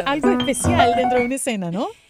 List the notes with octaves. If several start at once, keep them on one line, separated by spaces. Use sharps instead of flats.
B3
G7
G1
F5
F#5
C#7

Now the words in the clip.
es algo especial dentro de una escena, ¿no?